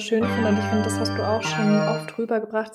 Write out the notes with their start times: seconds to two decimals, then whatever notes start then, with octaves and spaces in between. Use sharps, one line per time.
0.21 G2 G3 G6
1.41 D#3 F6 D7